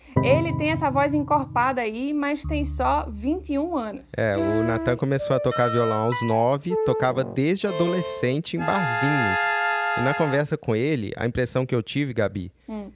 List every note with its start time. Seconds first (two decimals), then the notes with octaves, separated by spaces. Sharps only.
0.16 F2 G#2 C3 D#3 D#4 B5
2.44 D2
4.34 E4
5.19 D5
5.51 D#5 E6
6.12 B5
6.30 G#5
6.69 A4
7.07 F#1
7.64 A3 C5
8.60 G#4 F5 A5